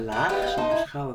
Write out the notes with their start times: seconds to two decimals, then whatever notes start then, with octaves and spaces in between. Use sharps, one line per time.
0.12 D5 F#5
0.29 G4 B4 D#5 F5
0.42 F5 G5
0.58 D#4 D#5 A5 C6
0.71 E4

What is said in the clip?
laag, zo beschouw